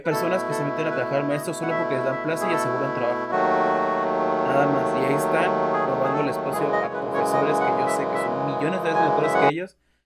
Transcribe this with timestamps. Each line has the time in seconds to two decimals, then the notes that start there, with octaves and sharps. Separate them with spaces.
0.05 B4
0.10 B2 A3 E4 A4
0.50 A4
0.91 B4
1.30 D#5
1.63 F#5
1.71 E5
2.12 E5
2.41 G#4
2.52 A4
3.32 D#2 D#3 F#3 A3 F#4
5.73 G#4
6.03 G#4
6.13 A4
6.53 F#2 C#3 E3 G#3 G#4
6.73 D#5
6.82 C#5
6.94 B4
7.14 C#5
7.33 D#5
7.60 F#5
7.87 E5
8.14 E5
8.95 G#5
9.23 E5
9.34 F#5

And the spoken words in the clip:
personas que se meten a trabajar maestros solo porque les dan plaza y aseguran trabajo. Nada más. Y ahí están robando el espacio a profesores que yo sé que son millones de veces mejores que ellos.